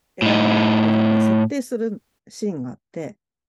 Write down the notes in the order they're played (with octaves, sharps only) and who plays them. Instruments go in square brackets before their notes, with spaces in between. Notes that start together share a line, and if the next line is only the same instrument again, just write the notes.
[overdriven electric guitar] A2 D#4